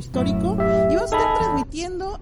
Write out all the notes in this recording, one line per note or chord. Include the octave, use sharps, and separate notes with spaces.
F#2 A2 E4
G4 E5
D#4 G#4 A4 A5 B5
E2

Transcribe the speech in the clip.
Histórico. Y vamos a estar transmitiendo